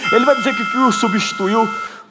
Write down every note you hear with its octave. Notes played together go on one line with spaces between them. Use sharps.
E6 F6 C7 E7 G7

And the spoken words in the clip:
Ele vai dizer que o que o substituiu,